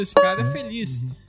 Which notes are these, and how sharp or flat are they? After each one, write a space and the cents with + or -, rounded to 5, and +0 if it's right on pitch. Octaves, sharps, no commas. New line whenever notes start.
C#5 +35